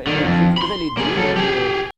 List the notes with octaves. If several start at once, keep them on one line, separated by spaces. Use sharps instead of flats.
D3 D#3
F2
B5 C6
A#3 G#4
F#3 A4
G4 G#4